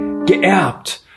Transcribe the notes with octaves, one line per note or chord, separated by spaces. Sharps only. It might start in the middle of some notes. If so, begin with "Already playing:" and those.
Already playing: G#3 D4
D4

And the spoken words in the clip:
geerbt.